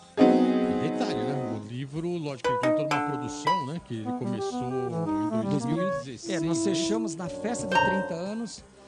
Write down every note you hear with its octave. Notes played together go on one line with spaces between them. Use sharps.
F#3 B3 C4 D#4 G#4
B4
D#4
D3
B5
B3
G3
G4
B3
G4
E3
D#4
A3
G3
A#3
C#5
E4
F#2 D4 C#5
C5 A#5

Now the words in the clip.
Então... E detalhe, né? O livro, lógico, ele tem toda uma produção, né? Que ele começou em 2016. É, nós é fechamos na festa de 30 anos.